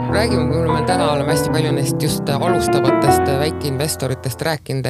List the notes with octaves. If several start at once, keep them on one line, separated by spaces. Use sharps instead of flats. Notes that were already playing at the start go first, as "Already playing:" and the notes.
Already playing: B2 A#5
E2
B2
B2
A#3 B5
C#4 F#5
D5
C#4
D3 B4
C3
E3
E3
G3
A#2
A3 F4
A#2 F4
A3 E4
F2 F#4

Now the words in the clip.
räägime, võib-olla me täna oleme hästi palju neist just alustavatest väikeinvestoritest rääkinud,